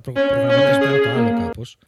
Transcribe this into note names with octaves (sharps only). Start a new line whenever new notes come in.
C#4
C#4
G#4
A#3